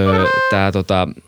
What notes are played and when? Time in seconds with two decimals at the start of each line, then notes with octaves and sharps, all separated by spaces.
0.06 D5
0.12 A4
0.18 D#4
0.24 C5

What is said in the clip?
tämä tota,